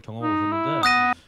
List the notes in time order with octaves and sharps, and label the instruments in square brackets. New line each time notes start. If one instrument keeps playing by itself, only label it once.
[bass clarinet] D#4
E4
[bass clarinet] B3 [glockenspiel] D#6 F#6 A#6 D#7